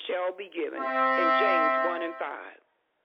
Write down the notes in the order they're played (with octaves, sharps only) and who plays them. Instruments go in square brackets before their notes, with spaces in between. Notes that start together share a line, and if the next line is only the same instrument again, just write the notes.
[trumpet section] C4 E5